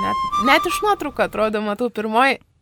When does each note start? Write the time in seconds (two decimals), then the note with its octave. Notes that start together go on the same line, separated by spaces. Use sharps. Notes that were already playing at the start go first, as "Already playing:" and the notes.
Already playing: C6
0.31 D6
0.45 D#6
0.57 D6
0.69 D6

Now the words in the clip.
Net, net iš nuotrauko atrodo, matau pirmoji